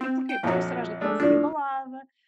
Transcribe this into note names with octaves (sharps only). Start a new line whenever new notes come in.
C4
G5
A#1 F2 F3 F#3
G#3 A3 D4
A2 F3 D4